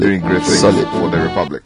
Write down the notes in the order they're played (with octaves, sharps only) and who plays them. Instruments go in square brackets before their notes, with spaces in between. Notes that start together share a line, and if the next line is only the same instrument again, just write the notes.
[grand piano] A1 [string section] D4
[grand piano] A2 F#3 A3 C#4
A1
A2 F#3 A3 C#4
[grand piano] F1 [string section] F#4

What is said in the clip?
keep doing great things Solid. for the Republic.